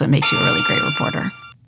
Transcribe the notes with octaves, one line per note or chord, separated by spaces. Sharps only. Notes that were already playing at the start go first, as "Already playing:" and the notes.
D6 F6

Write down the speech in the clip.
what makes you a really great reporter.